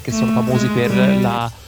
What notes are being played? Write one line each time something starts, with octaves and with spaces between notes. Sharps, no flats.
A3
G#3
G3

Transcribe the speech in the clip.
che sono famosi per, la,